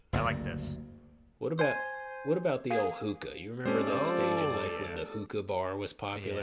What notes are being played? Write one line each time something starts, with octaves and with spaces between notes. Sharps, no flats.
F#1 D2 G2 A#3
C5 G#5
G#4 A#4 F5
G#3 C4 C#4 G4 A4 C5 D5